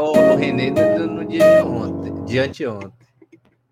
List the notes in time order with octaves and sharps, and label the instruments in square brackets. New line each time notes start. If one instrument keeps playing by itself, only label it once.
[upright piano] E2 C#3 F#3 A3 C#4 [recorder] D#5
[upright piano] B1 A2 G#3 [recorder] D#5
[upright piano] F#1 F#2 E3 [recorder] D#5